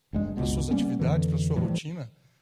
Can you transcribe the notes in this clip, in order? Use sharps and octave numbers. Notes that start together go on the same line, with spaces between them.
G1 G2 G#3
G1 C#2 B2
G3 A#3 B3 C#4
F2 D3 E3
A2 E3 F3 G3